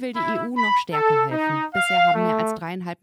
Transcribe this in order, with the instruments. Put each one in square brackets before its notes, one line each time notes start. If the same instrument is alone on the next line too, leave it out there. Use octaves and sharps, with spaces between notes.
[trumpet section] E4
B5
A4
D#4
F5
A3